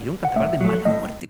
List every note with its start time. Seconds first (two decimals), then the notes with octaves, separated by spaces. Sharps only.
0.25 F#5
0.36 A2 E5
0.61 F#3 A3
0.85 A2 D#5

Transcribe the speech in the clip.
Y era un cantabar de mala muerte.